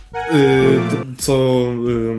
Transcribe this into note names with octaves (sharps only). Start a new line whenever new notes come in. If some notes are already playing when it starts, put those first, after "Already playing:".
A#4 F#5 G#5
A#2 F3 A3 D6